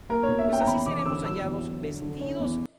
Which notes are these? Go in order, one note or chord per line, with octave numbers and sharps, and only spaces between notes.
A#3 A#4
C#5
B2
E5
C#4 G5
A#5
E2 B5
E1 D6
D6
D3 E6
F#3 E6
E2
F#3
D3
D3
C#4
E2